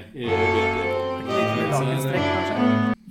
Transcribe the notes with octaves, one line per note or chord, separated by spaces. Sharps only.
F#2 A#3 A4
C4
A2 G4 D#5
C#3
F#2 D4 E4
A2 B3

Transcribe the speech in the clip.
i Viaplay-poden. Ikke like mye lakenstrekk, kanskje?